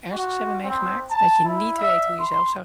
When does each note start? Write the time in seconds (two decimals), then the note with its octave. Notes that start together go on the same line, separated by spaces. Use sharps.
0.12 F#4
0.64 C4
1.10 A5
1.44 E4
1.78 E5
2.19 C6